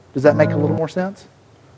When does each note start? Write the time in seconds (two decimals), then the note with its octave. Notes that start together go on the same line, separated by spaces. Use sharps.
0.22 A2 E3 G#3
0.31 A3
0.42 G#3
0.62 G#3